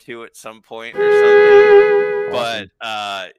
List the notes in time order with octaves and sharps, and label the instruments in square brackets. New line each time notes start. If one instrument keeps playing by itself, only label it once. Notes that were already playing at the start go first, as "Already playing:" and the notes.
[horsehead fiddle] G#4 B4